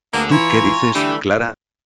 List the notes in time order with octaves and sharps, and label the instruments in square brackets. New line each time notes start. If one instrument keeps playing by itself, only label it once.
[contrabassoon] D2 [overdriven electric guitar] D3 [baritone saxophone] A#3 [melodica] B3 D4 G#4
[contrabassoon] E3 [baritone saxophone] E4 [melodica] F4 G#5 A#5 [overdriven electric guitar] C#5
[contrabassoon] D3 [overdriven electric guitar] E3 [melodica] G3 A3 A4 [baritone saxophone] G4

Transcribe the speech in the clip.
¿Tú qué dices, Clara?